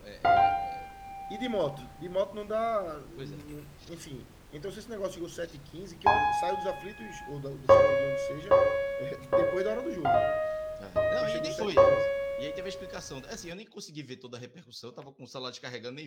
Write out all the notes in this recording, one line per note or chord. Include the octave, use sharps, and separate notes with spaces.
F5
G5
G#5
C#5
C#5
C#5
F5
D#5
D#5
C#5